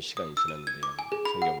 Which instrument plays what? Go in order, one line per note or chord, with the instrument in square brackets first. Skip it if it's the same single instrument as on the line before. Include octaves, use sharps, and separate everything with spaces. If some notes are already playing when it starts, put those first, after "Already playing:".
[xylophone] D#6
E6
D#7
G#6
D6
G#5
G#4
B5
F#5